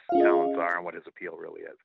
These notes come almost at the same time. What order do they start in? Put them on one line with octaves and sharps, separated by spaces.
F5 F4 C#4 G#4 D#5